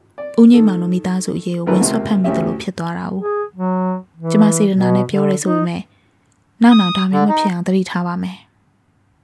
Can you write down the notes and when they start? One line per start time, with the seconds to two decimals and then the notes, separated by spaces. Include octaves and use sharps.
0.18 D5
0.54 D#3 A4
1.66 G#1 D3 E3 A3 A#4 B4
1.81 C#2 C3 A#3
2.24 D2 A2 C#4 G4 E5
3.18 G#4
3.56 F#3
4.16 E3
4.77 B2
5.10 D3
5.44 D#4
6.71 D#6
7.12 D3
7.29 D#4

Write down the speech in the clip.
ဦးငိမ့်မောင်တို့မိသားစုအရေးကိုဝင်ဆွတ်ဖက်မိသလိုဖြစ်သွားတာ哦ကျမစေတနာနဲ့ပြောရဲဆိုပေမဲ့နောက်နောက်ဒါမျိုးမဖြစ်အောင်သတိထားပါမယ်